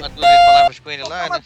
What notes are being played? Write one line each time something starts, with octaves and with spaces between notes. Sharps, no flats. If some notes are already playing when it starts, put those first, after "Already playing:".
F5